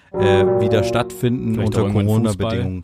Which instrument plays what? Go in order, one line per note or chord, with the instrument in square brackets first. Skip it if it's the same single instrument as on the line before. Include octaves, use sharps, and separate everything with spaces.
[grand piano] F#3 [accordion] G3
[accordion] A#2
A#2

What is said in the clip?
äh, wieder stattfinden Vielleicht unter Corona-Bedingungen.